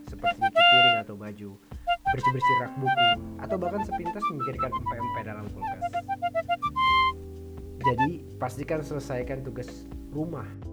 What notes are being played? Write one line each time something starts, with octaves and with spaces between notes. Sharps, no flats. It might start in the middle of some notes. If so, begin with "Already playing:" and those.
F5
G5
E5
F5
F5
G5
B5
B5
G5
F5
E5
F5
A5
G5
A5
D6
E6
E6
C6
B5
B5
A5
G5
F5
F5
G5
F5
E5
F5
D6
C6
B5
A5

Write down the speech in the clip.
seperti nyuci piring atau baju, bersih-bersih rak buku, atau bahkan sepintas memikirkan empe-empe dalam kulkas. Jadi pastikan selesaikan tugas rumah